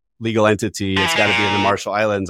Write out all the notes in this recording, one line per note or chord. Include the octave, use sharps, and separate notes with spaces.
F3
E3
G#3
A#2